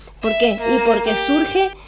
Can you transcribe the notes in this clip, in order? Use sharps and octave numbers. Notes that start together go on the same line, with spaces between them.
E5
A#3
G4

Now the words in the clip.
¿Por qué? Y porque surge